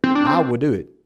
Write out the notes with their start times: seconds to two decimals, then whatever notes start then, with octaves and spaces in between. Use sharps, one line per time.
0.04 C4
0.15 D4
0.27 C4